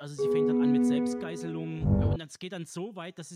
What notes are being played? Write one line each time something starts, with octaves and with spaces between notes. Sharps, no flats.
B3 G#4
G1 E2